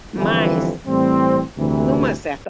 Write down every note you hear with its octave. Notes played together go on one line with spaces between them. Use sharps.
G1 F2 E3
A2 E3 G3 C4
D2 C3 E3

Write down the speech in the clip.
Mas, numa certa